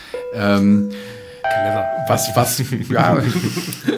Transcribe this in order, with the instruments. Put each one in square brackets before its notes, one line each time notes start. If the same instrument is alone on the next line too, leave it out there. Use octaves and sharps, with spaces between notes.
[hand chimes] B4
[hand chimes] E5 [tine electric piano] G5